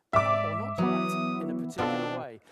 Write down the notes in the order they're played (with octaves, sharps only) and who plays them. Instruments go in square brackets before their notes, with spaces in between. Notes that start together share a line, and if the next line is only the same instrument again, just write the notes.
[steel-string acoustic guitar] G#2 [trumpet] D5 [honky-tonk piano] E5 D6
[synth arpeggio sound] E3 B3 [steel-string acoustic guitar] F#3 [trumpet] D#6
[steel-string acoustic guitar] B2 C4 [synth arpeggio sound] B3 F4 A4 [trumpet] D4